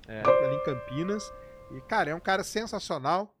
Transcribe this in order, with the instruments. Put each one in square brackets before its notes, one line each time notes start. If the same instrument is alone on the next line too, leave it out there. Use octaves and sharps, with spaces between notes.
[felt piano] C5 D5 D6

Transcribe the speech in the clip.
É. Ali, ali em Campinas. E, cara, é um cara sensacional.